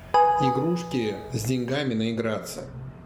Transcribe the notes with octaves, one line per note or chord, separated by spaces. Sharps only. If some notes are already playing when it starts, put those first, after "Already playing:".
B4 G#5 D#6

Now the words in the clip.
игрушки с деньгами наиграться.